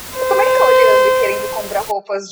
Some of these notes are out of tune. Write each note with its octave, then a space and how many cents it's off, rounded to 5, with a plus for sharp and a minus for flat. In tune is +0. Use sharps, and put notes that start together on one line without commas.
C5 -25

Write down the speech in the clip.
Eu também estou olhando e querendo comprar roupas